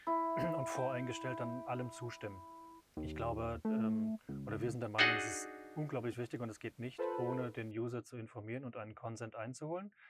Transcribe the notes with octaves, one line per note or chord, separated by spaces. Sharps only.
E4
G5
D#2
A3
C#2
D4 D#4 F#4 G#4 D#5 F#5
F4 A4 B4 C5 A5 B5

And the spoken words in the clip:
und voreingestellt dann allem zustimmen. Ich glaube, oder wir sind der Meinung, es ist unglaublich wichtig und es geht nicht, ohne den User zu informieren und einen Consent einzuholen,